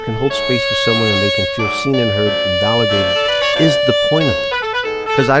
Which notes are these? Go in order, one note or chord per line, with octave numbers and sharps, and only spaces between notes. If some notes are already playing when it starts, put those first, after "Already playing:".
Already playing: A4
G#2 F#3 A3 C#5
G#2 F#3 A3
G#2 F#3 A3 D5
D5
F#2 F3 A3
F#2 F3 A3
A4
B4
C#5
F#2 F3 A3 D5
F#2 F3 A3 C#5
B4
A4
B4
G#2 G#3 B3 A4
A4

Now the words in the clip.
can hold space for someone and they can feel seen and heard and validated is the point of it. Because I